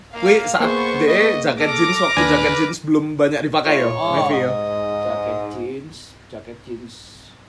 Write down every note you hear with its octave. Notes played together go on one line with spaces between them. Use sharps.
A#3 F5
A#3 B3 G#4 C5 C#6
D#5
A4 D6 F6 A#6
D#2 D4 B4 G#5
A3 E4 F4 C#5
G#2
D#5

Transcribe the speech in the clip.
Kui saat de jaket jeans waktu jaket jeans belum banyak dipakai yo, Oh. Mevi yo. jaket jeans jaket jeans